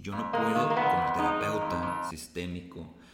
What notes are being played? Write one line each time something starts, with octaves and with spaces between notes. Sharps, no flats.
F2
G#3 A#3
D#3
A#3
F2 B3
F2
G#3 D#4
D#3
F2
F2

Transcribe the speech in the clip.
Yo no puedo, como terapeuta sistémico,